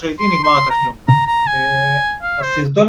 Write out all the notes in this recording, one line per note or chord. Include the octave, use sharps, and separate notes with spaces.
C6
C6
A#5
A#5
A#5
G#5
F5
C5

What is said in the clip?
ID, נגמר התשלום. אה, הסרטון